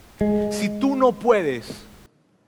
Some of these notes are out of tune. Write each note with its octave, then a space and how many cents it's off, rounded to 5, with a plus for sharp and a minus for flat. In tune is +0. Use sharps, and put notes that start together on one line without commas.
G#3 +5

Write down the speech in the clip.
Si tú no puedes